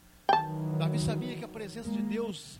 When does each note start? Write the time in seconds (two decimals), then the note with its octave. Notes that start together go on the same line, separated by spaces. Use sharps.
0.29 D#3 E3 F#3 G5 A5
1.80 G#3 A#3